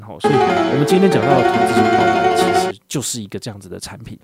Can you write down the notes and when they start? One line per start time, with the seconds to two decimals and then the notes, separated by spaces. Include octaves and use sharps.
0.24 A2 G#4
0.33 G4
0.41 F#4
0.47 F#3 F4
0.57 E4
0.68 A3
0.89 A3 G4
1.12 F#3
1.22 F4
1.30 F#3 F#4
1.38 F4
1.45 F#4
1.54 A2 F4
1.61 F#4
1.69 F4
1.76 A2 F#4
1.85 F4
1.93 F#4
1.98 F#3 F4
2.07 F#4
2.15 F4
2.20 A3 F#4
2.31 F4
2.39 F#3 F#4
2.47 F4
2.55 F#4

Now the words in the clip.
哈，所以我们今天讲到的投资型保单其实就是一个这样子的产品。